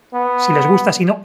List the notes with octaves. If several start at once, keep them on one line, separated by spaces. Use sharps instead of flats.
B3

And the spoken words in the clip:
Si les gusta, si no.